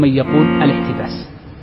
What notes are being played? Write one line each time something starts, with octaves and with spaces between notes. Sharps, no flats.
F3 A#3 C#4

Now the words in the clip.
من يقول الاحتباس.